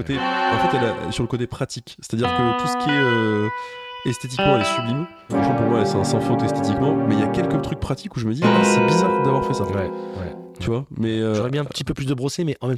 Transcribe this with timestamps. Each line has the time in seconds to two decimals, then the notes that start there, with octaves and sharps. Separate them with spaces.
0.15 F#3 C4 F#4 G5 A5
2.24 B3
2.89 B4
4.39 G3
4.61 E4
5.29 A#2 D3 G3 A#3 C#4 G4
8.42 F3 G#3 C4 F#4 A#4 B4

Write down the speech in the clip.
côté, en fait, elle a sur le côté pratique. C'est-à-dire que tout ce qui est euh, esthétiquement, elle est sublime. Franchement, pour moi, c'est un sans faute esthétiquement. Mais il y a quelques trucs pratiques où je me dis, ah, c'est bizarre d'avoir fait ça. Ouais, ouais. Tu vois Mais euh, J'aurais bien un petit peu plus de brossé, mais en même